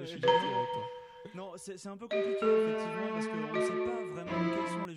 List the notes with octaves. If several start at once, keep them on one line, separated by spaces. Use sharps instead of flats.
B4 A#5
G4 D#5
A3 A4
F#4 D#5
F3 E4